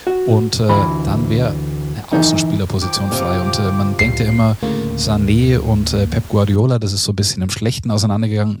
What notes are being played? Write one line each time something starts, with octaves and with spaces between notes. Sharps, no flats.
F#4
D2 E3 B5
E3 D#4
D#3 F3 G5 D6
C3 F4
D3
C#2 A2 G3 C7
D2 A2 C#3 A#3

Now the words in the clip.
und äh, dann wäre eine Außenspielerposition frei. Und äh, man denkt ja immer, Sané und äh, Pep Guardiola, das ist so ein bisschen im Schlechten auseinandergegangen.